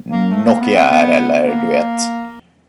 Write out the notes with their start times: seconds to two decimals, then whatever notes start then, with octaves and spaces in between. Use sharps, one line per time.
0.11 A#3
0.31 A3
0.46 A#3
0.61 B3
0.75 C4
0.90 B3
1.48 A#3